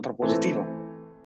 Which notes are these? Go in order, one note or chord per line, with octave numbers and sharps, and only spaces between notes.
E3 A3 C4